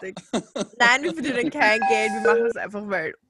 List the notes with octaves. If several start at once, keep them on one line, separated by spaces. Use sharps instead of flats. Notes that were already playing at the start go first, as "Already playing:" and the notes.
G#6
G5
A#4